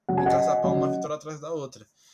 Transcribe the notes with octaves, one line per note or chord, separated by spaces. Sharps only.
C#3 F#3 F#5
G#5
D#5 F#5
C#3 F#3